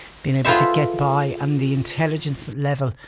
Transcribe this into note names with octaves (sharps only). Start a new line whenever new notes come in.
F4 G#4 A4 B4 C5 E5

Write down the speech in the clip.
being able to get by and the intelligence level